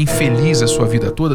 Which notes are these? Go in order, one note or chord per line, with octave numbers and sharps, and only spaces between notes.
A#2 D#3 E3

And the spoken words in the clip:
infeliz a sua vida toda.